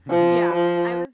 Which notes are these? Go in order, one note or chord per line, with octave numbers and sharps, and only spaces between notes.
F3
F3